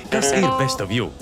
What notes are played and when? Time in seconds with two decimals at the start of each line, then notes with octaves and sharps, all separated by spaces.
0.12 C3
0.22 C#3
0.33 C3
0.43 C4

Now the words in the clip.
Kas ir best of you?